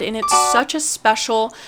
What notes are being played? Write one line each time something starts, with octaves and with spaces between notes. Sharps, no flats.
D6
F#4 B4 D5 A5 C#6